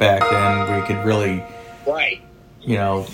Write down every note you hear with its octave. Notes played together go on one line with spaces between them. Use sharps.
A#4 F5 D#6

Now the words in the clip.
back then. We could really, Right. you know,